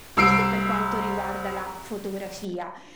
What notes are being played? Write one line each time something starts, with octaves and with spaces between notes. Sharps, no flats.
C2 E6 C7 D7